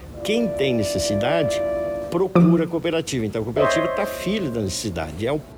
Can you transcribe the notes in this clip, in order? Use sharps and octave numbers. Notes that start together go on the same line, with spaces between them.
G2 D4 E4 F4 D5
F3 D6
C5 C#5 D#5 E5